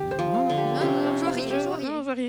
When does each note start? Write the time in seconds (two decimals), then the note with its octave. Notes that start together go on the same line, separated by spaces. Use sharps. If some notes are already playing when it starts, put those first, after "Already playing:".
Already playing: G4
0.11 C5
0.19 F3
0.34 F5
0.50 D3
0.57 G4
0.80 C3 G4
1.04 C5
1.27 F5
1.50 G4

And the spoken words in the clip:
non, Non, non, je vois rien, je vois rien.